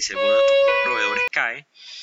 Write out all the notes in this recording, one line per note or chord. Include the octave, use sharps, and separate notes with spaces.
C#5
B4